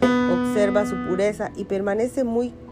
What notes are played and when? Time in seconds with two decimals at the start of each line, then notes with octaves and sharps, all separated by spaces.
0.02 B3